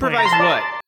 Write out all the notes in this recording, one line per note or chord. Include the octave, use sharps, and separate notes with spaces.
A#5
C6
A5
D5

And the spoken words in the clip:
improvise what?